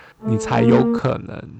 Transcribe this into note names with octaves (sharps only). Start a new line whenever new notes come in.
A3
A#3